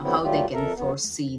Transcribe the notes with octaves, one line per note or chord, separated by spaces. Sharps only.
D3 F#3 B3 C4 E4
A#2 F#3 G3 A3 F4 G4
F2 A4 A#4 E5 A#5
F#2 B3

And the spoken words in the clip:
know how they can foresee